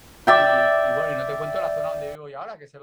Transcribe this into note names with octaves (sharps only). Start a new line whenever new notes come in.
D5 E5 G5